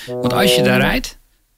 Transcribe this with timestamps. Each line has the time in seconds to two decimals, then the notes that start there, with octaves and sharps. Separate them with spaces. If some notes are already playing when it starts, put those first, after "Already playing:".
0.08 B2
0.23 B2
0.38 B2
0.53 G3
0.68 B2
0.82 B2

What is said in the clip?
Want als je daar rijdt,